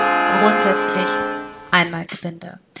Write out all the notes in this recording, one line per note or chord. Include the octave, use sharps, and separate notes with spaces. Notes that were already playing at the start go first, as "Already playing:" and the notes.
Already playing: D3 G#3 C4 F4 G#4